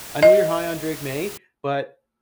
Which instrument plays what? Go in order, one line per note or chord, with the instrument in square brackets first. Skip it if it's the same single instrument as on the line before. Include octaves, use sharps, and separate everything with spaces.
[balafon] D#5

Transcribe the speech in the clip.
I know you're high on Drake Maye, but